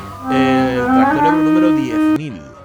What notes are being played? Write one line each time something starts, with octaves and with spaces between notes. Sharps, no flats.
C4
B3
C4
C#4
D#4
D4
D#4
D#4